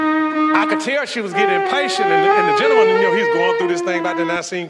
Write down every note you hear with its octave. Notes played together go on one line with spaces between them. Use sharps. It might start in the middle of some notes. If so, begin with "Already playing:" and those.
Already playing: D#4
D#4
G4
F#4
G4
G#4
A4
A#4
F4
E4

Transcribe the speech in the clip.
I could tell she was getting impatient, and, and the gentleman, you know, he's going through this thing about the Nicene